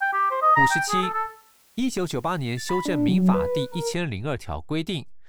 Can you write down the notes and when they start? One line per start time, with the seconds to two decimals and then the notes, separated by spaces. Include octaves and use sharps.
0.01 G5
0.13 G4
0.31 C5
0.42 D#5
0.56 A#5
0.71 G5
0.89 G#4
1.03 A4
1.14 A4
2.57 A6
2.69 B5
2.86 D4
3.08 F#3
3.34 B4
3.72 A#4